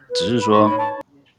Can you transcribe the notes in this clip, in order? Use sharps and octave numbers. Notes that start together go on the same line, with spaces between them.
B4
B4
B5
D#4 C#6
C#5 B5
A5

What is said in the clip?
只是说